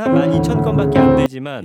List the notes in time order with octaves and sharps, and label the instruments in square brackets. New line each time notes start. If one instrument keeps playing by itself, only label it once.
[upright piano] C4
E3 C#4
D2
D2
C#3
D2 C4